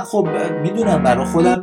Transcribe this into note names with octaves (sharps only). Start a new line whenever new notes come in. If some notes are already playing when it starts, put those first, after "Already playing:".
Already playing: A#4
D#3 G#3 D#4 F#4 B4
D#2 D#3 F#3
B3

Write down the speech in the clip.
خب می‌دونم برای خودم